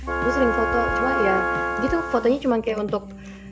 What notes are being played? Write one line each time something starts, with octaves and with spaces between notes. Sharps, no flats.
F2 F4 G#5 C#6 F6